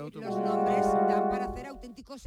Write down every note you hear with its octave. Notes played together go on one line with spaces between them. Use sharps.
G3 G#3 F4 F#4